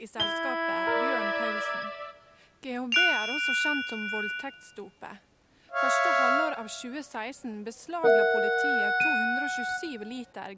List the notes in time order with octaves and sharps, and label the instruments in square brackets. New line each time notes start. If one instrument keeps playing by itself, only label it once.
[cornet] E4 [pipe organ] G#6 [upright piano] G7
[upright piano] A#4 [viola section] D5 E5
[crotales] F#6 D7 F7
[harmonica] C#5 E5 F5
[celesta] A#4 E5 [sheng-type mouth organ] F#5
[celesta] D#7